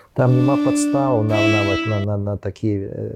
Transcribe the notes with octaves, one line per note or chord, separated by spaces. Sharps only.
D4
E4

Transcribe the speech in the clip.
Там няма падставаў нам нават на, на, на такія